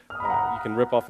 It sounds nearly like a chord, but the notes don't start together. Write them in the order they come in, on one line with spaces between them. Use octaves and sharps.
F6 D#6 B5 A#5 F#5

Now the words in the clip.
Uh, you can rip off